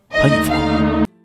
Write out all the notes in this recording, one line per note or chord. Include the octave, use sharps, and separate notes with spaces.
D#2 D3 A3 D#4 D#5
F5